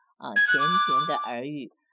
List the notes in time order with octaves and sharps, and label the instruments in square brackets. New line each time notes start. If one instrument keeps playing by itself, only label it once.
[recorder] G#6
F#6
D6